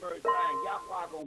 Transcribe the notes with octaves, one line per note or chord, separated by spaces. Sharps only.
A#4 E5 C6